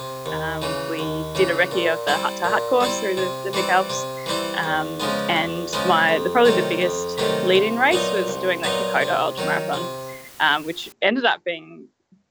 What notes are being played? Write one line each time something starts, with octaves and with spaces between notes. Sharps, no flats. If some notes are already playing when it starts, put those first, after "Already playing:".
Already playing: C3
D#2
C#3 E3
D#2
C#3 E3
A#2
G3 C4 E4
A#2
G3 C4 E4
C3
E3 G3 C4 E4
C3
E3 G3 C4 E4
E2
C#3 F3 G#3 B3
E2
C#3 F3 G#3 B3
F2
C3 D#3 F#3 A3
F2
C3 D#3 F#3 A3
C2
A#2 F#3 B3 D#4
C2
A#2 F#3 B3 D#4
C3
D#3 F#3
C3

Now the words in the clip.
um, we did a recce of the hut to hut course through the, the Vic Alps, um, and my the probably the biggest lead in race was doing the Kokoda Ultra Marathon um, which ended up being